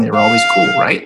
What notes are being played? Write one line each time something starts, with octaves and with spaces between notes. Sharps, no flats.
F5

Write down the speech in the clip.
They were always cool right?